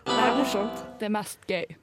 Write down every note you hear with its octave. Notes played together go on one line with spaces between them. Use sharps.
C2 C3 F3 B3 B5 C#6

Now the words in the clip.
Det er morsomt. Det er mest gøy.